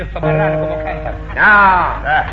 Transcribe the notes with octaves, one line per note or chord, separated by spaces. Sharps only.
D#3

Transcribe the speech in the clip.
estos marranos como cantan. No. Ah,